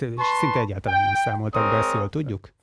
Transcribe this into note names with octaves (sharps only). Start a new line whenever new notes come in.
B4 A5 C6 C#6
G5
G#3 C4 A#4 C#5 D#6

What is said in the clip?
szinte egyáltalán nem számoltak be, ezt jól tudjuk?